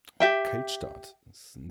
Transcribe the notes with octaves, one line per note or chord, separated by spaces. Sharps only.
G4 E5 G5